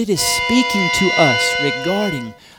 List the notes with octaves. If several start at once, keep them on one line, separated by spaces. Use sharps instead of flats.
B4 F5